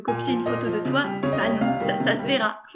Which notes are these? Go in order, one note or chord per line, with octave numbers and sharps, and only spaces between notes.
A#2 G#5
F3
A#2 D#5
F3
C#3
G3
C#3 C#5
D#5
G3 C#5
C3 F5
D#3 G3
C3
D#3 G3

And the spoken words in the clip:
copier une photo de toi. Bah non, ça, ça se verra.